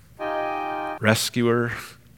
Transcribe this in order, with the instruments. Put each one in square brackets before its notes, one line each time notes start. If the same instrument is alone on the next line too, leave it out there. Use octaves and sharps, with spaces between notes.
[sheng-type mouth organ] D#4 F4 G4 D#5 G5 G#5